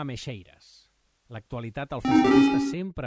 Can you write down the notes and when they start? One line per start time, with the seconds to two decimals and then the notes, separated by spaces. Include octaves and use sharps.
2.05 C4
2.11 D#4
2.18 C4
2.24 G4
2.31 C#4